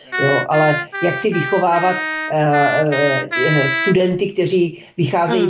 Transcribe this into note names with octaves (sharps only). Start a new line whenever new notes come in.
F#4
F4
G4
G4
D#4
D4
D#4
E4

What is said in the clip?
Jo, ale jak si vychovávat uh, uh, studenty, kteří vycházejí hmm.